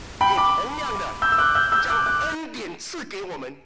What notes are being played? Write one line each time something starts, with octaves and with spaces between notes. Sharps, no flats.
G5 B5
B5 D6
E6 G6
E6
D6 F#6
E6 G6
E6 G6
D6 F#6
D6 F#6